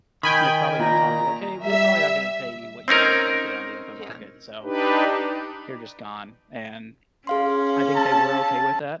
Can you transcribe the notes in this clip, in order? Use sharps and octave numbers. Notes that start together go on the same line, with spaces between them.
D#3 G5 G#5 B5
A#2 A#5
G3 E5
C4 C#4 D#4 A#4
D4 D#4 G4 B4
C#4 G#4 F5 C6
A4 A5